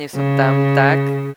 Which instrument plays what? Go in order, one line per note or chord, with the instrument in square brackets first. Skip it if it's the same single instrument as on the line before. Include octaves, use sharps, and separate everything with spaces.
[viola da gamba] C#3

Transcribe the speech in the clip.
nie som tam tak